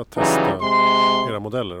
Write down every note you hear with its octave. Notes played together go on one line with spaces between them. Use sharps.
C#3 E3 F#3 G3 D#4
C3 G#3 C6